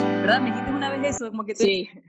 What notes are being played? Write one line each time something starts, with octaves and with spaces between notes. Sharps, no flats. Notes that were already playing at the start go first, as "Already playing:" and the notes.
Already playing: A2 G3 B3 D4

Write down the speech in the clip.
¿verdad? Me dijiste una vez eso, como que tú sí,